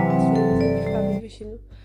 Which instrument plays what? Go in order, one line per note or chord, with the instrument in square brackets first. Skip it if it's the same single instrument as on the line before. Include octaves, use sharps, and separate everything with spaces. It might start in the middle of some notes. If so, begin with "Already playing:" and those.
Already playing: [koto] C3 E3 [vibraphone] F#3
[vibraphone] C4
A4
D5
G3